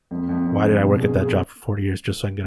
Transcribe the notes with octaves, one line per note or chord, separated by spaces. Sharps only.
F2
F2
F2
D3
B2
G#4
G#4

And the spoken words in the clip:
why did I work at that job for 40 years just so I can get